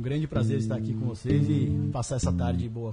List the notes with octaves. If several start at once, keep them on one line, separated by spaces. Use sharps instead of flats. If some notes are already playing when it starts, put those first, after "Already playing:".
A2
G#2 D3
F2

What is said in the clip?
grande prazer estar aqui com vocês e passar essa tarde boa